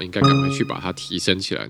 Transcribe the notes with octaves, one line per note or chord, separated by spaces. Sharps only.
C#3 D#6